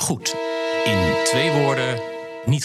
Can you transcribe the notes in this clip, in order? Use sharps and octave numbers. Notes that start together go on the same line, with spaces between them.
E4 A#4